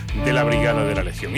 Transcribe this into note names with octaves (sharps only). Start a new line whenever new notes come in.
D3 D4